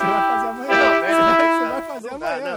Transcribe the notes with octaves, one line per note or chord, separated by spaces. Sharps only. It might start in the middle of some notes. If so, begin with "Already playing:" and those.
Already playing: E4 G4
E4 G4
E4